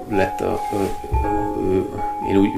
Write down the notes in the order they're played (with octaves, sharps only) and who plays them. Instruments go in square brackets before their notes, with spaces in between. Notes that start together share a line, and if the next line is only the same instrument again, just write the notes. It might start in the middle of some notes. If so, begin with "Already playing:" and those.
Already playing: [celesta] D4 G4 C5 F#5
G#5
G5
G#5
G5
A5
D#4 G#4 C5 G#5
G#5
A5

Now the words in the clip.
lett, a, a, a, a, én úgy,